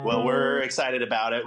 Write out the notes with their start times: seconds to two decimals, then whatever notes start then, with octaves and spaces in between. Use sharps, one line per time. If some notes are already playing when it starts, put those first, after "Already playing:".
Already playing: C#3
0.11 B3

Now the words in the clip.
Well, we're excited about it.